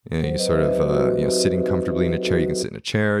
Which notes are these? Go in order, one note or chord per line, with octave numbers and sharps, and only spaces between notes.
F#3 A4 C5
C4 B4 D#5
E5
D#4 B4 D#5
F#3 G4
F#4
C4
F#4
F#3
C4
C4
D#4
D#4
F#3
F#3
D#4 F#4 A4
F#3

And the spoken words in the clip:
You, know, you sort of, uh, you know, sitting comfortably in a chair. You can sit in a chair.